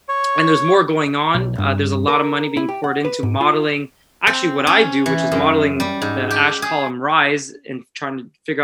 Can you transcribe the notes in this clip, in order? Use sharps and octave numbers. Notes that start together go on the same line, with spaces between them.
C#5
B1
G2
A#4
E4
G4
F#5
B4
G#2
F4
C4
C#4
E3
F#2
G3
G#2
G4
G#4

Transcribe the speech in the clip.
and there's more going on. Uh, there's a lot of money being poured into modeling. Actually, what I do, which is modeling the ash column rise and trying to figure